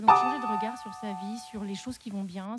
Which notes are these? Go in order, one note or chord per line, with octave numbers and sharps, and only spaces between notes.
F#5 A5 D6 D#6